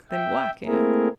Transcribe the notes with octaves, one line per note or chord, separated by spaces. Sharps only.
E5 G5
A3 A#3 C4 E4 G#4 A#4